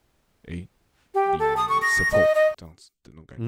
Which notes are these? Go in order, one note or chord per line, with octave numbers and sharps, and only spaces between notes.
G4
A4
D#6
C#6
A#6
D#5
D#5